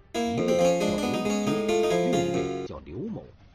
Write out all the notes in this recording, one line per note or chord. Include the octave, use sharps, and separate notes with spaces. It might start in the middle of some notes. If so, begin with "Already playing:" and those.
A#3 E4
F2
C4
F3 C4
C#4
G#3 D4
B3 D4
D#4
G#3 C#4
A2 D#4
A3 F4
D#4
F3 E4
C#3 F4
F#2